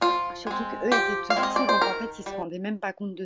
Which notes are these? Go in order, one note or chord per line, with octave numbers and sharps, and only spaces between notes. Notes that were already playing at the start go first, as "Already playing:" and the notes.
F3 F4
G#3 C4
F3 G4
F5
G#3 C4
D#5
D5
C5
D#3 A#4
G3